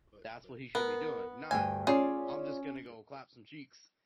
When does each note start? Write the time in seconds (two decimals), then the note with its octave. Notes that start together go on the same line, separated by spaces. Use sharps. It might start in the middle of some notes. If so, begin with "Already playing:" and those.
0.75 B3 A#4
1.51 D2 G2 G5 G#5
1.87 C#4 F4 G#4 C#5 D5